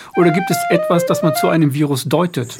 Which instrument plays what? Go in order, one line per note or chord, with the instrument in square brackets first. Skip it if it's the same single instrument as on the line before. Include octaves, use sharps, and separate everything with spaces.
[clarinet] G5
F5
G5
F5
D5
D#5
C5
D5
D#5
F5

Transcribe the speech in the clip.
Oder gibt es etwas, das man zu einem Virus deutet?